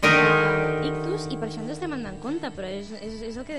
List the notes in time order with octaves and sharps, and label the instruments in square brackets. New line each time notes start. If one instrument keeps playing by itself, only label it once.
[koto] D3 D#3 D#4 G4 A#4